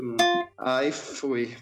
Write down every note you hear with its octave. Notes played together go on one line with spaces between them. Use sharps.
F4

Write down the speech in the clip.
Não. Aí foi.